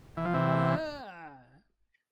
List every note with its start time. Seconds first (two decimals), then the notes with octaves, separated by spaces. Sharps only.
0.17 E3
0.25 F3
0.34 C3 E3